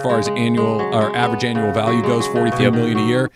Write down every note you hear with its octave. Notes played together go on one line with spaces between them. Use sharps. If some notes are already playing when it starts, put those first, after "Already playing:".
Already playing: C#3
G#3
G#3
G#3
F#3
G#3
B3
C#3
F#3
G#3
F#3
C#3
B2
D#3
F#3